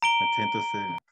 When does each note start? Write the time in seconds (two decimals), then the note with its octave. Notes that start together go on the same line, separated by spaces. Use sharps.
0.02 A#5 D7 G7